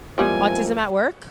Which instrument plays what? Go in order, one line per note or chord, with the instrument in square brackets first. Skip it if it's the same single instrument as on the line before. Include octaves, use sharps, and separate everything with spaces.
[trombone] F2 [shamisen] F3 G3 B3 [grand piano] G#3 A#3 E4 [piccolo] G#5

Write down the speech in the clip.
Autism at Work,